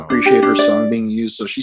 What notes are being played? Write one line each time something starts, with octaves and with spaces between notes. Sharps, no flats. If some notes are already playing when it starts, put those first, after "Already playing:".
D4
G4
D4
D5